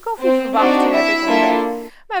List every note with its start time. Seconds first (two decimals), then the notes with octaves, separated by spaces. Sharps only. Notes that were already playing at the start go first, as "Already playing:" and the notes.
0.21 C4 C5
0.57 C4 D4 D#4 F#4 D5
0.93 E4 E5
1.28 A#3 D4 F4 A4